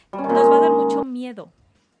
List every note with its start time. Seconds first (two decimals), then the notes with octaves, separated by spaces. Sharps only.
0.13 G3
0.19 C#4
0.24 D#3
0.29 A#2
0.35 G#3